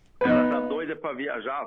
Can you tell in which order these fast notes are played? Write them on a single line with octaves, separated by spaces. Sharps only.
B4 B3 D#4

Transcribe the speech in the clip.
ela tá doida para viajar.